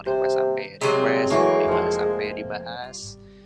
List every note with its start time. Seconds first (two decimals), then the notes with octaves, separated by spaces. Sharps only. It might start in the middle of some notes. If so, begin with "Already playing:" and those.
0.07 C3 C5
0.81 C3 F#3 G#3 C4
1.30 E3 F#3 A3 A#3
1.68 F3 C4